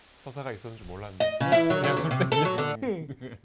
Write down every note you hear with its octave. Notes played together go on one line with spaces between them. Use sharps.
D#5
C#3
E4
F#3
F#3
E2
C3
A4
F#3
D3